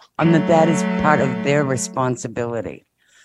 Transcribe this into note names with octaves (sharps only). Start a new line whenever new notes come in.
F#3 A3